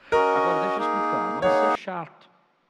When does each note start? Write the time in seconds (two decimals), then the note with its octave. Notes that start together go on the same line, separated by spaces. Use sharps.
0.12 C#4 F#4 A#4 D#5
0.77 A#3 D#4 G#4
1.42 A#3 D#4 G#4 C#5 F#5